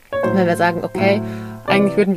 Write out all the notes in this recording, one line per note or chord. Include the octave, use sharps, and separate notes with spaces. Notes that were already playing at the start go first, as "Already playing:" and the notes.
C#5
A2 F#3 C5
A2 F#3
C3 E3 D5